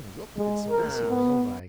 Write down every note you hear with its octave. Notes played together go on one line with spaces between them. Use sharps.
G#3
A#4
B3